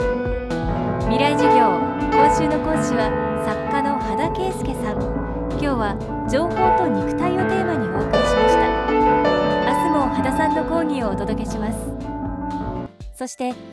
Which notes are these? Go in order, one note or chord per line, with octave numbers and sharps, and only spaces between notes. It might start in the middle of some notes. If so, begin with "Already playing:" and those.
Already playing: B3 B4
B3
B3
E3
B1
B1
A3
D4
B4
D4 A4
B3
F#2
D4
A4
D2 B4
D2
B3
D2
E2 B4
A3
A3
E2
A3 A4
A3
A3
F#1
B3
A1
B3
A1
F#2 B4
D3
F#1
F#1
A2
D4
A2
A2
A4
A3 B4
D3
D3
D2
A2
A2
A2
A1
B3 D5
B4
B3
A4
E4 B4
B3
D4 A4
D2 B4
F#3 D5
D2
D4 A5
B5
D4 A5
F#2
F#2
F#2 A5
B3
F#2
B3
A1
A1
A2
A2
F#2
D4
F#2
D4
B1